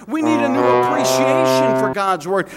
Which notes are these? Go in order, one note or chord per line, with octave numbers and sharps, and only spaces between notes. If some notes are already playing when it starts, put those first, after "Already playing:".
A#2
B2
C3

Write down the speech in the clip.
We need a new appreciation for God's Word.